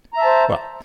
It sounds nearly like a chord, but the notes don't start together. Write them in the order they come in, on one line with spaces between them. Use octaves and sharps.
A#5 E5 A5 C5